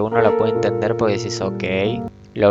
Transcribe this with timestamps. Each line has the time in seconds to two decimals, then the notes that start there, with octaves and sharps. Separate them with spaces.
0.11 A#3 A#4
0.18 A4
0.25 A#4
0.55 A#2
0.99 A#2
1.42 G3
1.85 A#3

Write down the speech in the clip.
uno lo puede entender porque decís, ok, lo